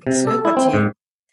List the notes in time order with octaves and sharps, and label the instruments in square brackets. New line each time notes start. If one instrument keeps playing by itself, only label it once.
[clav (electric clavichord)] C3
A4
E4
C4
G#2